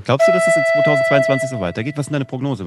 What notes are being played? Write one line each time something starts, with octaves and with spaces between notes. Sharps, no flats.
E5